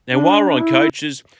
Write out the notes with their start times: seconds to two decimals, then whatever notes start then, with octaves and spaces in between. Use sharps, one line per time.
0.13 D4
0.49 D4
0.60 E4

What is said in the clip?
Now, while we're on coaches,